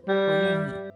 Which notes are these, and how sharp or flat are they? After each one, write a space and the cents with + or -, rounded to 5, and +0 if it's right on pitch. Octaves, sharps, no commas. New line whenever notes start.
G3 -5